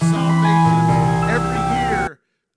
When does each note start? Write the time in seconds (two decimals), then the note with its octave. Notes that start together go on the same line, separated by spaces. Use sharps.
0.01 E3
0.16 C4
0.29 B5
0.44 G#5
0.65 A#2
0.88 C2
1.07 G#6
1.22 E6
1.44 G4
1.55 G4
1.69 A#3
1.91 F#4